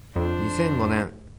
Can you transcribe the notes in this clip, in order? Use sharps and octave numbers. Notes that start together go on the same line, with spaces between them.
F2 D4 C5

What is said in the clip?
2005年